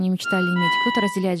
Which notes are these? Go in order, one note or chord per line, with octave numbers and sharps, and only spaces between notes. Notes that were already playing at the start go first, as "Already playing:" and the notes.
F6
B5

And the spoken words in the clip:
они мечтали иметь, кто-то разделяет